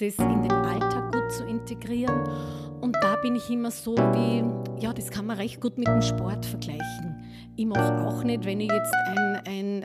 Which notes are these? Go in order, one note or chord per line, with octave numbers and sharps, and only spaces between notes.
A#1 A#2 F#3 C#4
G4
G4
A#4
E2 D3 A#3 C#5
E5
D5
B2 G3 C#4 E4
A#1 A#2 A#3 D4 E5
G5
A#2 F#3 A#3 D4 G5
E5
F#5
F#5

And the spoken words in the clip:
das in den Alltag gut zu integrieren. Und da bin ich immer so wie, ja, das kann man recht gut mit dem Sport vergleichen. Ich mache auch nicht, wenn ich jetzt ein, ein,